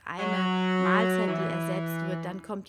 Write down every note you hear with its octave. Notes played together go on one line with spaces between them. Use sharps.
F#3
E3